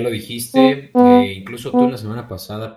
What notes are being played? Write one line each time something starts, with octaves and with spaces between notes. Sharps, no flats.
C4
B3
B3